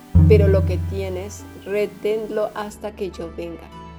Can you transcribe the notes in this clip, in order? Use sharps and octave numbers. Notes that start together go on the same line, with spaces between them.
F2 D#3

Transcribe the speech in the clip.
Pero lo que tienes, reténlo hasta que yo venga.